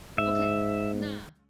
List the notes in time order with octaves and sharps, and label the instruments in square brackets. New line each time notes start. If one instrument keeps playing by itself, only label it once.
[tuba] G#2 [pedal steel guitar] E5